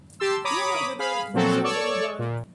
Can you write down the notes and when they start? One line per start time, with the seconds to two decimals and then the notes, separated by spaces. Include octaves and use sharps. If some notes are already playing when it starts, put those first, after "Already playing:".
0.20 G4 A5 C6 E6
0.44 C#5 A#5 B5 D6 D#6
0.99 G#4 F5 B5
1.34 A#2 F3 F#3 C4 F#4 A4
1.63 A4 C#5 D5 C#6 E6
2.19 A#2